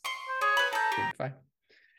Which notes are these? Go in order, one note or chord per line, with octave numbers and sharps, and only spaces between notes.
C6 C#6
C5
G#4 C#5
B4 B5
A4 A#5 G6
G4